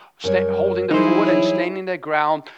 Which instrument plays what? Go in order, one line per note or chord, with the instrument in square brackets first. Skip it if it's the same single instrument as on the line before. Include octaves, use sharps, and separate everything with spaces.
[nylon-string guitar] F#2 G3 C#5 [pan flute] A#4
[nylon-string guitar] E3 F#3 G3 [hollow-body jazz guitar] D#4 C5 [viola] E4 G#4
[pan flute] C#5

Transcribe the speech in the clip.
st- holding the fort and standing their ground.